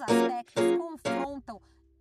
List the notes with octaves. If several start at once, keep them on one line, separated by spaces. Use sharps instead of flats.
F#3 A#3 C#4 F4 G#4
F#3 A#3 C#4 F4 G#4
F#3 A#3 C#4 F4 G#4